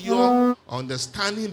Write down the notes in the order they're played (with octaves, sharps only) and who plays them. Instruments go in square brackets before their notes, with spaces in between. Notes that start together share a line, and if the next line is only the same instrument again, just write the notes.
[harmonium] A#3
B3